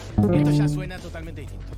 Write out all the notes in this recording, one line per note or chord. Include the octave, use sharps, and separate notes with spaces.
G#2
G#3
F3
D3